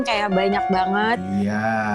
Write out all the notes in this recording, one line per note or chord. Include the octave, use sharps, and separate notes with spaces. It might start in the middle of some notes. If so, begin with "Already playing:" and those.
Already playing: C#5
D5
F5
F#5
F#5